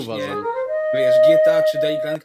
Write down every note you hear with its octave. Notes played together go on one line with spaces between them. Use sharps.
C5
G#4
A#4
C5
D#5
D#5